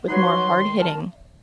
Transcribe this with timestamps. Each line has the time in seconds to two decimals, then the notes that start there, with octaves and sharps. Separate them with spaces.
0.08 D#4 F#4 B4 C#5 C6
0.42 D#3
0.79 A#4 A5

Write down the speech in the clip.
with more hard hitting,